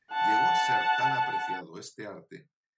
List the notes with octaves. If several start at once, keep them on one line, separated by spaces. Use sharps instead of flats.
F#5 A5